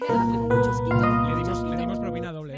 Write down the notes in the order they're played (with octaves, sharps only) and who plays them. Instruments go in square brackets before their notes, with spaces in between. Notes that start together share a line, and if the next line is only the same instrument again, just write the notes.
[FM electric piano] B4
C2 A#2 A#3 A#4
C2 A#2 B3 B4
C2 A#2 F4 F5
D#5